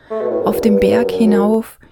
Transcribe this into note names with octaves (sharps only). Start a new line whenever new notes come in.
A3
B2
A2
F#2
E2
G2
G2
F#2
F#2
F#2